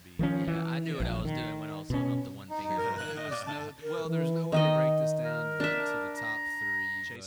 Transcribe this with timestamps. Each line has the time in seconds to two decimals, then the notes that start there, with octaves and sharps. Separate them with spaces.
0.19 D#3 F3 C#4
0.47 E3
1.00 A#1
1.25 D#3
1.90 B2 C#4
2.50 D#4
2.63 D#4
2.78 A#4
2.98 F#6
3.17 D#5
3.31 D5
3.47 A5
3.83 A#4
4.07 E3
4.52 D#3 D#4 D#5
5.24 A#4
5.60 D4 E5
6.16 A#5